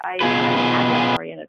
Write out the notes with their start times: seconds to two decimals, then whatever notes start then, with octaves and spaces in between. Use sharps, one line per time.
0.21 B2 B3 F4 G#4 B4
0.56 B2 B3 F4 G#4 B4
0.92 B2 B3 F4 G#4 B4